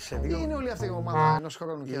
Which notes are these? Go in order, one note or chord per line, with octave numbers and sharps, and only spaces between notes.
C#2
A#2
D#3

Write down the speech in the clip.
σε δύο- Είναι όλη αυτή η ομάδα ενός χρόνου Οι και.